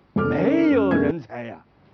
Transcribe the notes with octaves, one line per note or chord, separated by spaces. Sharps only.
F1 A4 D6 F6
D3 C#4 A#4
F#2
F#2 B2 A3 G#4 A#4 G#6